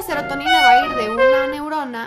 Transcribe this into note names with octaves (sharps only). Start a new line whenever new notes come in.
C3 D#3 F#3 F5
F#5
A#2 F#3 D#5
C5